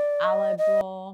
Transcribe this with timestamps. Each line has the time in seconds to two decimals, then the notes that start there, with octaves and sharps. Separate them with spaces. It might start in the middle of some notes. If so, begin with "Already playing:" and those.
Already playing: D5
0.24 D#5
0.58 D#5